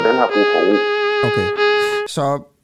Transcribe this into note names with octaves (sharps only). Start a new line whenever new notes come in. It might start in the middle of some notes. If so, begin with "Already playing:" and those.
Already playing: A#4
G#4
G#4
G#4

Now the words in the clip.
Den har brug for ro. Okay. Så